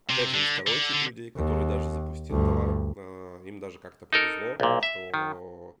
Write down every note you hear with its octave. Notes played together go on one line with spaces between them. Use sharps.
C3
D3
D3
D3
D#2
D2 G2
D#4 A4 A#4
B1 A#2
E5
D#3